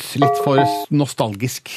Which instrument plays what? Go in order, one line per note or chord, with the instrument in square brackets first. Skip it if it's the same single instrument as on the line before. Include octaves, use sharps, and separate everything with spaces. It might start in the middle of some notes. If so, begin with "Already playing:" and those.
[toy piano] G#4 F5
G#4
D#4 F5